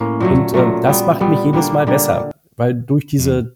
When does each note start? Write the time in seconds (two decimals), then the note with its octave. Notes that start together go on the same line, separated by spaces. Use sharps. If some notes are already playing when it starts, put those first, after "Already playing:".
Already playing: A2 A#3 C#4
0.20 A#2 F#3 A3
0.54 A#2 F#3 A3
0.87 A#2 G3 B3
1.20 A#2 G3 B3
1.53 D3 G3 A#3 D4
1.87 D3 G3 A#3 D4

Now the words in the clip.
Mhm. Und äh, das macht mich jedes Mal besser, weil durch diese, mhm.